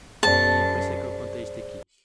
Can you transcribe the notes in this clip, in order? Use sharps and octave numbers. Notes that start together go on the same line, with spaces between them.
F#2 G#4 C5 D5 A5